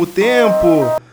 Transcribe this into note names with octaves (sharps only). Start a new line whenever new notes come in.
D#3
C4
E5
D#4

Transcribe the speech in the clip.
o tempo.